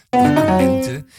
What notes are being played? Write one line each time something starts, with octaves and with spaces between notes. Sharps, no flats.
B3
D3
D#4
F#3
C4